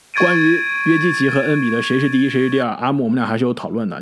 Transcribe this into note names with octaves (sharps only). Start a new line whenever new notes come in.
C#6 G#6 A6 D7 D#7